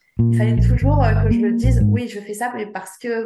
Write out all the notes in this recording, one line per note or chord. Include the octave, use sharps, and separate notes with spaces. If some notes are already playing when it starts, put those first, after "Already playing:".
A#2
A#1
G1
A#3
A#1
G#2